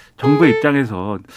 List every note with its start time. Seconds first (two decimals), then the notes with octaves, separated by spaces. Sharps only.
0.23 G#4
0.43 A4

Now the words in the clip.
정부의 입장에서